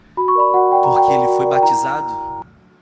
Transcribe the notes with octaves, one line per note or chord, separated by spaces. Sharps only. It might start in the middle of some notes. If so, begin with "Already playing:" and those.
F#4 B5
C#6
A#4 D5 B5
F#4 F#5
A#4 D5 G5
A#5
F#4
G5
A#4 D5
F#4
A#4 D5
G5
E4 A#5